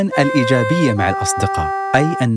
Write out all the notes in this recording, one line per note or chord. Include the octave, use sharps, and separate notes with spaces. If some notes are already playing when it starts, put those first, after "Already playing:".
C5
G4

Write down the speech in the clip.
الإيجابية مع الأصدقاء أي أن